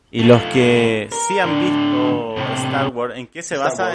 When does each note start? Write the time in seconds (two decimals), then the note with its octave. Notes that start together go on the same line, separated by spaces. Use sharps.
0.19 A3 F4
1.12 A#4
1.44 A2 D3
2.37 A2 C3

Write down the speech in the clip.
Y los que sí han visto Star Wars, ¿en qué se Star basa Wars.